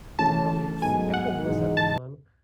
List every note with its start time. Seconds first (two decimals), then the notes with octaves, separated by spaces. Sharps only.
0.19 E3 A3 C#4 A5
0.82 G#2 F#3 B3 D#4 A4 G#5
1.14 F#5
1.45 G#2 E3 G#3 D#4
1.77 A5